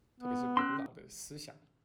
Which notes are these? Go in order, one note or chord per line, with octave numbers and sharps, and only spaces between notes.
B3
C#4 C6 E6 F#6